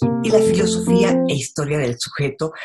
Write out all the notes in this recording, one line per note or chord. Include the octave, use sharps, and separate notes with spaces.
C3 A#3 A#4
A3 A4
F2
A3 A4
F3 A#3 A#4
C4 C5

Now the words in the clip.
y la filosofía e historia del sujeto.